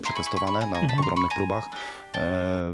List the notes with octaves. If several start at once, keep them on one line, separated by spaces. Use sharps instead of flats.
C4 E4 G#4 A#5 C6
B5 C#6
B5 C#6
B5 C#6
B5 C#6
G#5 A#5
G#5 A#5
A5 B5
C#6
A#5 C6
B5 C#6
G#5 A#5
D4 G4
G5 A5